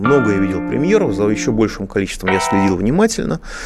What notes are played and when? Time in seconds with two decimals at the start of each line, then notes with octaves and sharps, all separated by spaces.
0.05 F3 D4 D6 F6
2.28 B4 E5 F#5 G5 A#5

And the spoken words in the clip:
Много я видел премьеров, за еще большим количеством я следил внимательно,